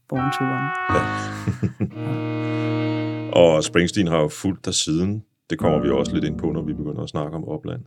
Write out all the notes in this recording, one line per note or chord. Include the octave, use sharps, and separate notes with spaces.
F#4 G5 E6
G#1 C#6 D#6
A#2 D#4
D1 D#2 D5 D#6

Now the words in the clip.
born to run. Ja. og Springsteen har jo fulgt dig siden. Det kommer vi også lidt ind på, når vi begynder at snakke om opland.